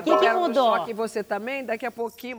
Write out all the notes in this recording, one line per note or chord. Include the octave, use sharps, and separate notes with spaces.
G4 A#4 D#5 F#5 G#5 C6